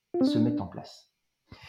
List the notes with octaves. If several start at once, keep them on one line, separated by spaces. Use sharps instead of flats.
F4
C4
D4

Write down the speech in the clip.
se mettent en place.